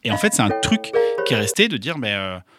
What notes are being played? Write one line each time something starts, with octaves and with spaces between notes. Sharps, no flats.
D#5 F5 B5
E4 A4 C#5 G5
G#4 A#4 D5 F5 A#5
G4 C5 C#5 B5